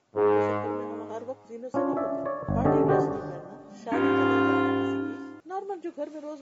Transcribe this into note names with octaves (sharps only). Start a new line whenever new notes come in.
G#2
C#4 D4 F4 C#5
D5 E5
C#5 D5
G1
D3 C#4 G4 A4 D#5 A5
D4 F#4 G4 C5 D5 D#5
G#2 C#4 D#4 F4 G4 A4